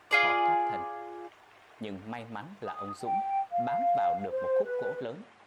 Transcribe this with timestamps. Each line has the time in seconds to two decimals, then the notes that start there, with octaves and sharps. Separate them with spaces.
0.11 F4 G#4 D5
2.66 D#6
3.01 G5
3.51 F5
4.31 C5
4.64 B4